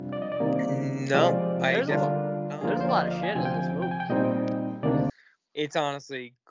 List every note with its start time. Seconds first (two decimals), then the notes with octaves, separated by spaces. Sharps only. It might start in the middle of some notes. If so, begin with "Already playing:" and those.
Already playing: F2 C3 G3 D4 F4
0.13 D5
0.22 D#5
0.32 D5
0.40 C2 C3 D#3 A#3
1.14 C3 F3 G#3 C4 F4 D5
1.89 D3 G3 D4 F4 A#4
2.61 D2 D3 F3 A#3 F4 G#4
2.71 A#4
2.81 C5
2.89 D5
2.99 D#5
3.11 F5
3.23 G#5
3.35 D2 C3 F3 C4 G#5
3.45 G5
3.54 G#5
3.82 G5
3.91 G#5
4.00 G5
4.09 A#2 G3 C4 D#4 D#5
4.83 D2 C3 D#3 A#3 D4 D5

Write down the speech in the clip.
No, I There's a definitely. lot. Uh, there's a lot of shit in this movie. It's honestly